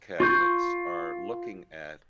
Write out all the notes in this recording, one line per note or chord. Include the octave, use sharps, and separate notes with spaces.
F4 C#6 G6